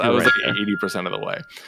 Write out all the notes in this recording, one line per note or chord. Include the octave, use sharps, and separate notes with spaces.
F6 G#6